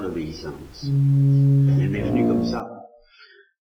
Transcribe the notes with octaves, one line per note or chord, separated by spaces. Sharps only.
C#3
A#1